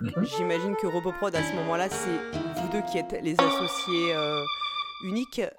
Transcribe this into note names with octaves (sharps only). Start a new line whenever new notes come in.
D5
A4
B4
A4
A#5
F4
C#4 D4 E4
C#3
A#3 G#4 C#5 F#5
D#3 D#4 E4
F2 F3 A#3
C#4 D6